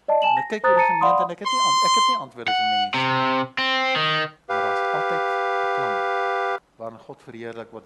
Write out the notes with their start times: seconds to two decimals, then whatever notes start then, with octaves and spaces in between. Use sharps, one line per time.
0.08 D5 D#5 A5
0.22 G#5 A5 E7 F#7
0.37 A#6
0.64 C5 A#5 D#6 F#6 A6
0.76 A5 A#5 A6 C#7 D#7
1.01 D5 F5 F#5 B5 C6 D#6
1.44 C6
2.48 F#5
2.94 C3
3.58 C4
3.96 D#3
4.49 G4 B4 F5